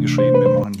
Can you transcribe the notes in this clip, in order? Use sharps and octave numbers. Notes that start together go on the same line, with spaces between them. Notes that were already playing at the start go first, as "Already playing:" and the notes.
Already playing: C3 E3 A3 D4
C5
B4
C5